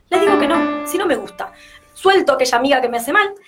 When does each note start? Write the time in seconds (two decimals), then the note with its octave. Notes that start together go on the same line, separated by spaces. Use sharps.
0.14 E4
0.27 D4
0.40 C#4
0.54 D4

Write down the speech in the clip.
Les digo que no, si no me gusta. Suelto a aquella amiga que me hace mal.